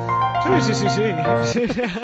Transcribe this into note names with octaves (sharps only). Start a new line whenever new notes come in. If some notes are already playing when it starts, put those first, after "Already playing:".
Already playing: A#2 F3 A#3 A#5
C6
G5
F5
C3 A#3
F5
F5
A#2 A#3 D5